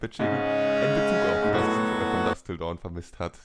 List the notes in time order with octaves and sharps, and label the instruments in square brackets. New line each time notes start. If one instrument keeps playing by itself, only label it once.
[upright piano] G#2 [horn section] C#3 G#3 C#4
[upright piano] G#2
[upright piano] A2 [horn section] F#3 B3 F#4 A4
[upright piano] A2
A2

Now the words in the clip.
Bitching, einen Bezug auf Dusk, äh, From Dusk Till Dawn vermisst hat.